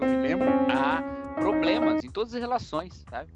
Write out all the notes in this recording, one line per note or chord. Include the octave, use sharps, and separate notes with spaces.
C4
C4
C#4
D#4
D#4
D#4
D#4